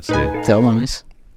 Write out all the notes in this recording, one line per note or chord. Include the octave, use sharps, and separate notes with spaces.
A2 D#4 B4 G#5
A4 F5 A#5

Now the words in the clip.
C'est C'est vraiment nice.